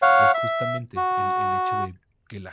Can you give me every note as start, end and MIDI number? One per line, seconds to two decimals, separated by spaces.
0.02 0.32 73
0.02 0.32 77
0.02 0.32 78
0.34 0.77 76
0.96 1.84 66